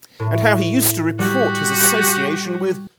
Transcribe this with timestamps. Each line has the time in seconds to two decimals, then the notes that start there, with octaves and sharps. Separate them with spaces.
0.19 A2
1.19 G3 F#4 G4